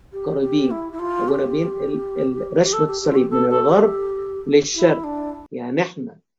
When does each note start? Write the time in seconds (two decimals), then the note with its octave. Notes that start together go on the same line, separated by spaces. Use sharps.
0.13 G4
0.42 G4
0.70 E4
0.92 E4
0.99 F4
1.28 G4
2.63 G4
2.73 A4
2.87 G4
3.02 G4
3.10 F4
3.16 G4
3.30 A4
3.49 A4
3.69 G4
4.75 E4
5.04 D4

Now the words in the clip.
قريبين. أبونا بين رشمة الصليب من الغرب للشرق. يعني إحنا